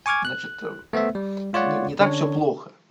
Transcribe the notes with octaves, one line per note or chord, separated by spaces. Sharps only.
G#5 C#6 D6 F6 G#6
F#6
A3 B3 C5 E5
G3
G#3 F4 C#5 D5 F#5
D3 C#4 D4 C#5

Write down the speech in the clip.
значит, не, не так все плохо.